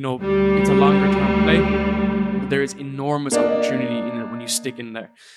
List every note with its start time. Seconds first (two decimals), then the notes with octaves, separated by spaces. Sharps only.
0.16 D2 G3
3.32 A#3 D4 D5 D#5